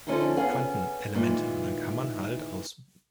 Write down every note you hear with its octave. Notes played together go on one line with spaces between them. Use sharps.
D3 F3 C#4 D#4 E4 G#4
B3 C#4 G#4 F5
A#2 D#3 E3 G#3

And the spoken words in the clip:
Quantenelemente. Und dann kann man halt aus